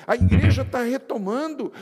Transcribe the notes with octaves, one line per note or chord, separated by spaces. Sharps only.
F#2
E2 G2
F#2 A2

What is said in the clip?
A igreja está retomando.